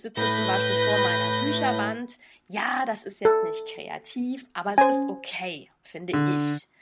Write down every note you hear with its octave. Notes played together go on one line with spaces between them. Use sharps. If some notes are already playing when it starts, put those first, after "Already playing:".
A2 B4 G6 A#6
A4
C#4 C5 G#5
D3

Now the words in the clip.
sitze zum Beispiel vor meiner Bücherwand. Ja, das ist jetzt nicht kreativ, aber es ist okay, finde ich.